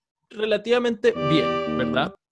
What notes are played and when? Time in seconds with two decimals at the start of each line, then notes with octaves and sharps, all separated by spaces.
1.15 E2 G4 D5
1.66 D#2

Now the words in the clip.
relativamente bien, ¿verdad?